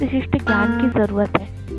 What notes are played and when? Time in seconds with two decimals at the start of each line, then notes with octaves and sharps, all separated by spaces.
0.47 A#3 F6 G#6